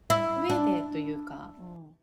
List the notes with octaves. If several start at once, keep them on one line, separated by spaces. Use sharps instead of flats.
E4
D4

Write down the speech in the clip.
上でというか、うん。